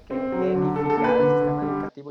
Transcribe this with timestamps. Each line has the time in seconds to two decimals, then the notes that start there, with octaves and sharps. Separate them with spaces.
0.11 C4
0.32 F#3
0.54 D3
0.75 D3 A4
0.90 A4
0.97 A#3
1.04 B4
1.19 D3
1.40 D3
1.62 G3